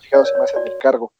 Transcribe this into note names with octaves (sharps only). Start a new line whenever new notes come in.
D5
A#4 C#5
C#5
F#4 D5